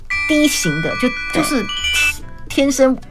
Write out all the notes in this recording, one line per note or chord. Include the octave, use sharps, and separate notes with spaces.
D6 B6 D7
D6
F#6
D6
F#6
D6
D6 F#7
G7
D7 F#7
F#6 E7 G7